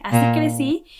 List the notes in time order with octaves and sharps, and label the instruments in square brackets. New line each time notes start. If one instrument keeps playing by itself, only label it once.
[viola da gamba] A#2